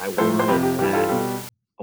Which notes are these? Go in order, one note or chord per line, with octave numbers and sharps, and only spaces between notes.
A2 F3 A3 A4 C5
C5
F2 C3 F3 G4 B4
G4
G2 E3 G3 G4
F4 A4
B2 G3